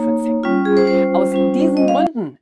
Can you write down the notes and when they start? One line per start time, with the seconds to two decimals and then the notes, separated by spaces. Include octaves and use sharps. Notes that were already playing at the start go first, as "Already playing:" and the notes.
Already playing: A#3 D#4 C#5
0.43 G3 C#4 F4
0.65 G#4
0.77 C5
0.87 C5
1.32 G3 C#4 F4
1.77 D#5
1.88 F5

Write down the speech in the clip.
für Zecken. Aus diesen Gründen